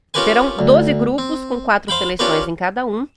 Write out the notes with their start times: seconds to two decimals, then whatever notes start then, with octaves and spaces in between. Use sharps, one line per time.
0.14 C#4 F4 G4 A#4 B4 G#5
0.59 D2
1.18 C4
1.88 C5 F5 G5 B5
2.19 C#4 D4 F4 G4 A#4 B4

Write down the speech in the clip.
Serão 12 grupos com quatro seleções em cada um.